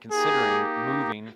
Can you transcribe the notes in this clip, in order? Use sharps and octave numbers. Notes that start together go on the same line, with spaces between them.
A#3 D#4 G4 G#4